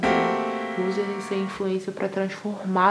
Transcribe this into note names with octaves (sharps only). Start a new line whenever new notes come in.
A3 A#3 C4 F#4 G4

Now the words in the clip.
bem. Use essa influência para transformar